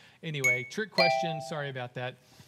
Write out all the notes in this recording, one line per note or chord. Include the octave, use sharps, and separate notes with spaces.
C#7
E5 G5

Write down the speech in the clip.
anyway, trick question. Sorry about that.